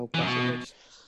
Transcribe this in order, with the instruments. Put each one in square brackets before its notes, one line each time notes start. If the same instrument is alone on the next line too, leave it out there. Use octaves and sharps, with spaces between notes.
[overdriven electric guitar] E3
F#2
B2